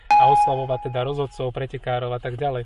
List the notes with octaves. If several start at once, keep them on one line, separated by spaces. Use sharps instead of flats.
G#5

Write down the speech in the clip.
a oslavovať teda rozhodcov, pretekárov a tak ďalej.